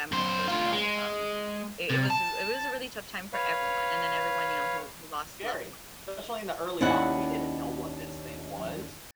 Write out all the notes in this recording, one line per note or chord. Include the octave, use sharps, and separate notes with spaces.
F#2 C5
D2 F4
G#3
C3
A5
B4 C#5 F5
D#2 C#4 D4 E4 E5 F#5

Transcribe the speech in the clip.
I'm also, you know, um, it, it, was it was a really tough time for everyone, and then everyone you know who, who lost Scary. especially in the early on. We didn't know what this thing mm-hmm. was. Mm-hmm.